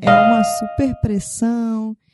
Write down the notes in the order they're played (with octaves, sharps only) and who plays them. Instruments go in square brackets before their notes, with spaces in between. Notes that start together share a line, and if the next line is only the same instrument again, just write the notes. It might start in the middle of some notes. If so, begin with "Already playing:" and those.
[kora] D#5 F5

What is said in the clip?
é uma super pressão,